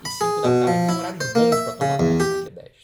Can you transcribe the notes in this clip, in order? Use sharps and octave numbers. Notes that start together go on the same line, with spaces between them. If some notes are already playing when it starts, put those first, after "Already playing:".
B5
G#4
B2
F3
E4
C5
A#3
E5
C#3
E2
G4